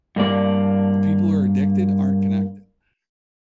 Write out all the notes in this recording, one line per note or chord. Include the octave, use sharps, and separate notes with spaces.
G2 A#3 D5